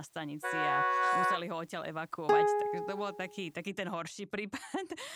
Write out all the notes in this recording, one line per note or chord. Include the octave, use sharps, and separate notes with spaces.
F#4 B4 C#5 F#5
G#4